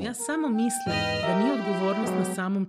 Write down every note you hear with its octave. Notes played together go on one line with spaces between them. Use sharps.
A#4
G5
E2 G#2 B4 D#5 F6
G4 A#4 E5
E4
F#3 G#3 B3